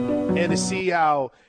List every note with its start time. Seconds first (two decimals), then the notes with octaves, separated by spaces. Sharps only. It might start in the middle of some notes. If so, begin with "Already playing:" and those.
Already playing: B2 B3
0.08 D4
0.29 F#3
0.49 F#3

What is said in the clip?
and to see how